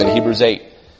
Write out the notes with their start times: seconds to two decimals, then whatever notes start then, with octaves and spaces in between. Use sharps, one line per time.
0.01 D#4
0.04 A4
0.08 E5